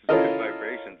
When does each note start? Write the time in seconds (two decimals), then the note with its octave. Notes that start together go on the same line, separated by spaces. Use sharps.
0.09 C#4 E4 F4 A4 A#4 D#5